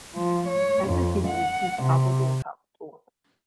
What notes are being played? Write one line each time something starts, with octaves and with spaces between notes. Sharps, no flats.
F3
C#5
F2
F#5
C3